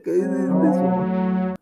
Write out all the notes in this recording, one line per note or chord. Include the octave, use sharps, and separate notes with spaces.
F#3 C4
E2 A3